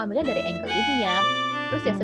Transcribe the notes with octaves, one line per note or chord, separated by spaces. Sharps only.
E5
F#5 G#5
D5 D6
D4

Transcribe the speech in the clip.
ambilnya dari angle ini ya. Terus ya Hmm.